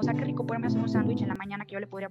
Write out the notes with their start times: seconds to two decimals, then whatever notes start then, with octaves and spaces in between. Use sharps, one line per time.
0.02 B2 D3
0.64 A2 C3
0.94 G#2 B2